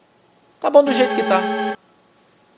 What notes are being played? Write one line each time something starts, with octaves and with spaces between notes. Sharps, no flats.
A3 G#4 C#5 G5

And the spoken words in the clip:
Está bom do jeito que está.